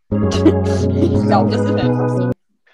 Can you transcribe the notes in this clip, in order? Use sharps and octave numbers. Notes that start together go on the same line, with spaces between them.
G#2 G#3 C#4 G#4 C#5
F#2
F#2
B2 G#3 C#4
G#2
B3 D#4 G#4 B4
B2
F#3 C#4 B4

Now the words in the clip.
Ich glaube, das ist einfach so.